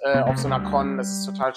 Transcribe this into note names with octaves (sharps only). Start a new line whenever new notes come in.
C3 B3
C3 A#3
A3
D2 G3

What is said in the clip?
äh, auf so einer Con. Das ist total